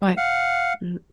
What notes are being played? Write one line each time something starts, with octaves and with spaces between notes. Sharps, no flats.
F5 F#5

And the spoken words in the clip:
ouais. Mm.